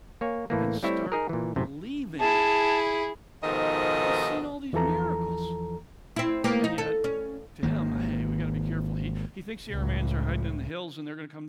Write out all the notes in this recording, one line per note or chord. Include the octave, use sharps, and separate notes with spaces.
A#3 C#5 G#5
A2 E3 A#3
G3 A3 C4 E4 C#5 E5
D#4 G#4 A#4
A#2 E3
F#2 A2 C3
E4 G#4 A5
G#2 B2 D#3 F3 A4 D#5
E2 E3 F3 A4 A#5
C4 E4
A#3 B3 G4
D#4
A4
C#4
G#1 D#3 A#3
C#2 A2